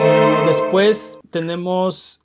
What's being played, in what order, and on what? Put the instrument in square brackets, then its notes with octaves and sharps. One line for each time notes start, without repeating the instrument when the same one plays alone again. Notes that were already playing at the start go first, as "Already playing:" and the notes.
Already playing: [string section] D#3 A3 D#4 C5